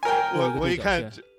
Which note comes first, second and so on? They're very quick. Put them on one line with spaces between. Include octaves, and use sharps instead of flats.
G#5 A#4 G5